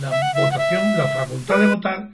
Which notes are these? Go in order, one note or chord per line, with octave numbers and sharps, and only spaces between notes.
E5
F#5
E5
F#5
E5
G#4
B4